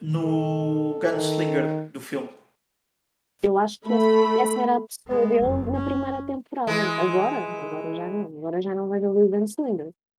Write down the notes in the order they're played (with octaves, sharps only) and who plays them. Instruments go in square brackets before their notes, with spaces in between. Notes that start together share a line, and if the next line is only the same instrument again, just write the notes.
[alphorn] A4
[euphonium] D#3
[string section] A3 B5
[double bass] G#3 B3
F#1 F2
C#4
[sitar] E3 G#3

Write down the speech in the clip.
no Gunslinger do filme. Eu acho que esse, essa era a pessoa dele na primeira temporada. Agora, agora já não. Agora já não vejo o Gunslinger.